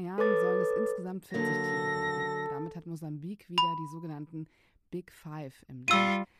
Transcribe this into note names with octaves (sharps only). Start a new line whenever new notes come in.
A4 B4 C#5 D6 A6
D3 F#3 A#3 A4 A#6
B5
G3 F4 E6 D#7